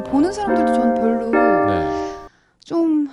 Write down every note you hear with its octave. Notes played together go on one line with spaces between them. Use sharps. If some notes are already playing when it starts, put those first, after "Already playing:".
Already playing: C4 G4 C5 D#5 A5
A#3 D#4 G4 C5 F5
D#4 G4 D5 F5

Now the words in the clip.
보는 어. 사람들도 전 별로 네. 좀